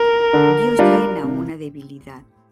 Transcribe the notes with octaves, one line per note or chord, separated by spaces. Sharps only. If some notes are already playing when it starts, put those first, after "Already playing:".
Already playing: A#4
D3
G3 D4 F4
C3